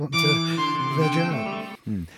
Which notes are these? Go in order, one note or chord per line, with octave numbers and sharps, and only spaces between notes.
E3 D6
D3 C6
D3
C3
C3
D3 G5
C4
A3
G3
A3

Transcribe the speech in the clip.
want to veg out. Hmm.